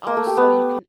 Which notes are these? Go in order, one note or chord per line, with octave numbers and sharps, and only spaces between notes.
A#3
A3
G4
B3